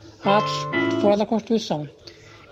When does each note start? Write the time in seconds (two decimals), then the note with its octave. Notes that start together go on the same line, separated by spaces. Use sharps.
0.25 D3 C5
0.73 A2 C#4 E4 F4 E5